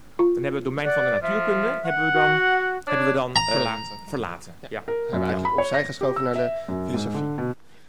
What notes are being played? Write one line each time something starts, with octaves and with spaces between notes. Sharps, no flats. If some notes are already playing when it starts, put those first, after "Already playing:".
F4
D5 F#5
F3 E5
F#5
F#4
D4 C#5
A#5
A#4
F#2
B5
C#5
A#6
G4
E6
E5
F#2
G#2
D3
B2